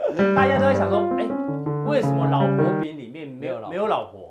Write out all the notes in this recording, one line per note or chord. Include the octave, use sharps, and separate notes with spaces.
G3
G2
G2
G3
F4
C4
C#4
D3
D3
A3
C#3
C#3
G3
D#3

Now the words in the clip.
大家都会想说，哎，为什么老婆饼里面没有没有老婆？